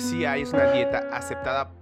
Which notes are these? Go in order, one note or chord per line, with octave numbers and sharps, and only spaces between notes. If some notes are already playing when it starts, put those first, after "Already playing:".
Already playing: B3
C#4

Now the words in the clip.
sí hay es una dieta aceptada,